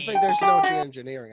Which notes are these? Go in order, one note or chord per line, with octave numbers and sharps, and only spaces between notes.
G5
G#5
G4 G5
F#4 F#5